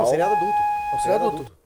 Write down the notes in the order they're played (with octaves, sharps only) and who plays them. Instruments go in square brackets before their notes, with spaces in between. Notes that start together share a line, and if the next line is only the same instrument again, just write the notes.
[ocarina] G#5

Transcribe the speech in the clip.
É um seriado adulto. É um seriado adulto. adulto.